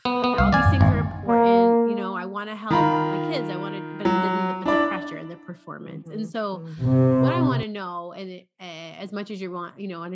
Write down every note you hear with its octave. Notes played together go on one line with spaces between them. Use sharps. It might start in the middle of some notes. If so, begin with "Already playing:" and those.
B3
B3
C2 G3 F5
E3 A#3 D5 G#5
F#2 A2
G#1
A#3
D#3 F4 A#5 B5
F#3
D4 E4 D5
C3